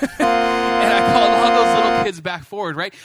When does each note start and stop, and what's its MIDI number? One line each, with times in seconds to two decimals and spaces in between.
0.21 2.02 58
0.21 2.02 60
0.21 2.02 65
0.21 2.02 78
0.21 2.02 84
0.21 2.02 87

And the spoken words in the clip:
and I called all those little kids back forward, right?